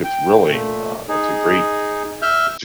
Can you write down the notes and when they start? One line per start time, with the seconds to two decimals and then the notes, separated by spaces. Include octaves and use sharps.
0.04 G5
0.50 A#2 A3
1.09 D#4 G#4
2.22 E5 F6 G6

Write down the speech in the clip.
it's really uh, it's a great it's